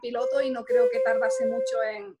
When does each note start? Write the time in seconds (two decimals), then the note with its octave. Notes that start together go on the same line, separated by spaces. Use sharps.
0.18 C5
0.69 B4
0.94 C5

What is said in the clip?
piloto y no creo que tardase mucho en,